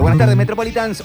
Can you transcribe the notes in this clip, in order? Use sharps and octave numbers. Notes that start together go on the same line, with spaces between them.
F2
A#2
D#3
B2